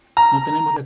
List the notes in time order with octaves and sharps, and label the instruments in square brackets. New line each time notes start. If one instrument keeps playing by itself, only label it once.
[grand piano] A#5